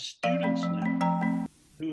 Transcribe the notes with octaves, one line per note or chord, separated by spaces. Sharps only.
F3 D5 F5
A3 C4
F3
A3 C4
F3 G5 A#5
A3 C4